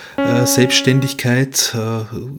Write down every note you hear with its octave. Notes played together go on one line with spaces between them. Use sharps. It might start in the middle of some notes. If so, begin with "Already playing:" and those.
C#4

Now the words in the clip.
äh, Selbstständigkeit, äh,